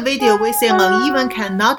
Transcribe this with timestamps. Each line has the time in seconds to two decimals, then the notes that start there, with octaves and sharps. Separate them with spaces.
0.21 G#4
0.69 F#4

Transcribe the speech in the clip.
video, we see Leng even cannot